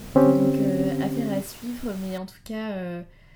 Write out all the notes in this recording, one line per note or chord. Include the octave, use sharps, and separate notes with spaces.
D3 C4 C#4 G4